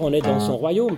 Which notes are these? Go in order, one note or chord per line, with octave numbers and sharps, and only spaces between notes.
G#2